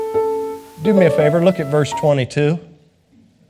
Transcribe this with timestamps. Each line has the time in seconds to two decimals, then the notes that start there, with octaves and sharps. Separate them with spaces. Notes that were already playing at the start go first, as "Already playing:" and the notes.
Already playing: A4
0.14 A4
0.85 A4
0.97 C#5
1.09 D5
1.20 E5
1.91 A#5